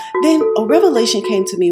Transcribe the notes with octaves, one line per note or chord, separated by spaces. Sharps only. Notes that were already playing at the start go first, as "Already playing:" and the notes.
Already playing: A5
F#4
A4
A4
F#4
F#4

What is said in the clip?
Then a revelation came to me